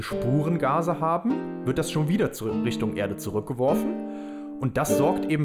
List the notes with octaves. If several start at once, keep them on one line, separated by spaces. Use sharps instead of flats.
D3 G3 D4
F3 C4 D#4 G4 A#4
D#3 A3 D#4 A4
A3 D4 G4 A#4 D#5
G3 A#3 D4 A4 D5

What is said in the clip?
Spurengase haben, wird das schon wieder Richtung Erde zurückgeworfen. Und das sorgt eben